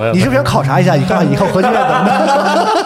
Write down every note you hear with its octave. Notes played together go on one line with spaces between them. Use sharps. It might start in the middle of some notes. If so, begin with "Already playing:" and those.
B2
C#3
F#3
G#3
G3
G3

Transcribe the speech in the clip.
你是不是想考察一下，以后以后核聚变怎么的？